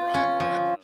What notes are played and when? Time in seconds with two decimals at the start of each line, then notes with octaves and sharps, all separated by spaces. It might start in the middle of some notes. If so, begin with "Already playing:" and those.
Already playing: F4
0.14 C#4
0.40 F3